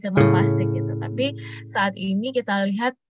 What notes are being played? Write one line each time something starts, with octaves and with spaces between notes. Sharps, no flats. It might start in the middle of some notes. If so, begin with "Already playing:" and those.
A2 C#3